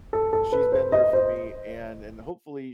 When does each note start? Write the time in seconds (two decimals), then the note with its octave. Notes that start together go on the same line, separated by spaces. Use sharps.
0.13 A4
0.33 A4
0.52 B4
0.72 C5
0.92 D#5
1.13 C5